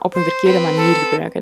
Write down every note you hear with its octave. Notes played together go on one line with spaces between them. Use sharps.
C5
C4 B4
A4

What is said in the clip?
op een verkeerde manier gebruiken.